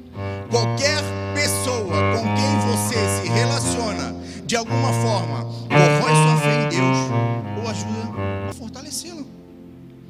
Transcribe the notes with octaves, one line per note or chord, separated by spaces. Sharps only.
G2
A#2
G2
G2
G#2
G2
A#2
F2
A#2
D3
D#3
D3
C3
A#2
G#2
G2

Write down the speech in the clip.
Qualquer pessoa com quem você se relaciona, de alguma forma, corrói sua fé em Deus ou ajuda a fortalecê-la.